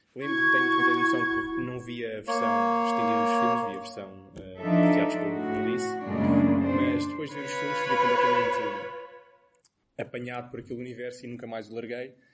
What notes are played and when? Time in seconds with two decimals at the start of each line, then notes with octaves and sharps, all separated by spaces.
0.24 E4 F#4 C#6 G#6
2.28 A#3 C#5
4.57 F3 D4 D#4 A4 E5
5.26 A2 F#4
6.02 F#2 A#2 C#3 G#3 A3 D4
6.62 D4 C5
7.33 F4 B4 C#5 B5